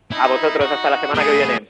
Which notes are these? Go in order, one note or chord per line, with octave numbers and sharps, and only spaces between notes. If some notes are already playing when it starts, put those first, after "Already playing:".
D#4 E4
F#4
A3 B3 G#4 B4